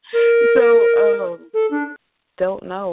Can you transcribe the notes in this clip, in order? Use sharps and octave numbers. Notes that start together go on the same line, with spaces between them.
A#4
A4
D4